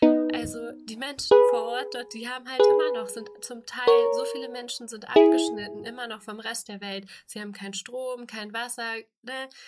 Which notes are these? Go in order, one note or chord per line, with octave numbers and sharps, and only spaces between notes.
B3 D#4
G#4 B4
G#4 B4
A#4 C#5
E4 G#4